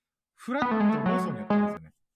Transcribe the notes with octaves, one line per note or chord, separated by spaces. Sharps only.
B3
A3
G#3
A3
F#3
G#3